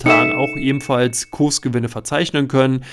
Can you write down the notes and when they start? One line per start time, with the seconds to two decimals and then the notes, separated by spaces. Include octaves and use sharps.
0.06 D#4 A4 E5 C#7 E7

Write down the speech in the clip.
Tagen auch ebenfalls Kursgewinne verzeichnen können.